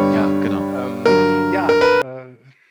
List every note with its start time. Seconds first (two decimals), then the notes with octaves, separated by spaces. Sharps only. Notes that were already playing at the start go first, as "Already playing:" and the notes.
Already playing: G2 D3 G3 B3 C#5
1.05 G2 D3 F#3 A#4
1.69 A#4
1.81 B4